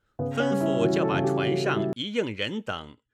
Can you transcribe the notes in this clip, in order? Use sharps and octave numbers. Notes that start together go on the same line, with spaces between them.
C#3 B3
C#4
G3
E4
E3 F#4
A4
C#3
G4
C#3 F#4
G3 E4